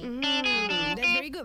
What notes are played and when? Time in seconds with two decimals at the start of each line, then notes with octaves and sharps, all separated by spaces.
0.24 D4
0.46 G#4
0.70 D4
1.04 F4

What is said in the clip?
Hmm, that's very good.